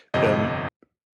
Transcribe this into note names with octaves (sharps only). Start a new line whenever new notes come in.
G1 F2 C3 D#5